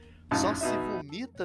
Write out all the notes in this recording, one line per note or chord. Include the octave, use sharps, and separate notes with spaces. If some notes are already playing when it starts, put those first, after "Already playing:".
A#1 F#2 A2 D#4 A5
B2 D#4 E5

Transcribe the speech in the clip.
Só se vomita